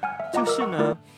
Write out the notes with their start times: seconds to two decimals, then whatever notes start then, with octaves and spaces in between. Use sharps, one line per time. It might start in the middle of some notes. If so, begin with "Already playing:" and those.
0.03 F#5 G#5 F6
0.20 E5
0.34 F4 D#5 F#5 A#5 D6
0.47 A#4 E6
0.61 F#5 C#6
0.79 A3 E4 F4 A#4 D5